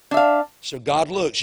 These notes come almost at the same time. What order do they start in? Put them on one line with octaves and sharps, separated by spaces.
D4 E5 F5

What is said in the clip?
So God looks.